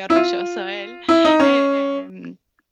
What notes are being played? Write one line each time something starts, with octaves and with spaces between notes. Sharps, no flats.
E4
F4
E4
D#4
C#4